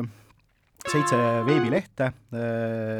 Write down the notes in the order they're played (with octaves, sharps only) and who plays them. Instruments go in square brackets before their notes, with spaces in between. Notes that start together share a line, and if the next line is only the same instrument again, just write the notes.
[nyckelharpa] F4 C6 [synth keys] C#5 E6 A6
[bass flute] F4 [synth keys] G#4 F#5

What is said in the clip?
seitse veebilehte,